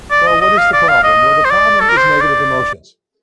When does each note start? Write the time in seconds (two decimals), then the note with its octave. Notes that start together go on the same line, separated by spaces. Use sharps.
0.10 D5
0.27 D#5
0.41 D#5
0.58 F5
0.73 D5
0.88 F5
1.04 D#5
1.45 C5
1.51 D5
1.80 A4
1.89 A#4
1.97 C5
2.21 D5